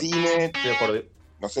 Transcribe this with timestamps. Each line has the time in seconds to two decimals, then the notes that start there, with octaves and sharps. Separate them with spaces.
0.13 E3
0.55 C#4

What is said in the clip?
cine, Estoy de acuerdo. No sé.